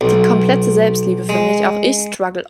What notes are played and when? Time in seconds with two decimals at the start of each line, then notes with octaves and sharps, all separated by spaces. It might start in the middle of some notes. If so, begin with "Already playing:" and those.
0.01 B1
1.29 G#3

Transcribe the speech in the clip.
die komplette Selbstliebe für mich. Auch ich struggle